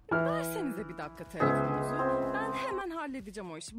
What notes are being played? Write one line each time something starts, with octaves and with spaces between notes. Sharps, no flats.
E3 F6
C#2 B3 G#4 C5 E5
C4